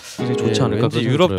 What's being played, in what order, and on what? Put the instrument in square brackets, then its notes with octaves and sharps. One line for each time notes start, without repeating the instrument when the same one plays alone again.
[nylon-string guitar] G#3 B3 C#4 F#4 G#4 A#4